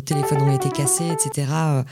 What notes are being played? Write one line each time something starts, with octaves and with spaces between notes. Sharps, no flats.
G4
A4
A4
G4
F#4
E4
F#4
G4
A4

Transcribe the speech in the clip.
téléphones ont été cassés, etc.